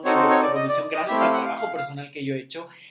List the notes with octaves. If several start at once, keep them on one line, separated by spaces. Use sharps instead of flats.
C4 D#4 F#4 A4 C#5
C5
C#5
D5
D#5
D5
D#5
A3 C4 E4 G4 E5
F5
F#5
F5
F5
F5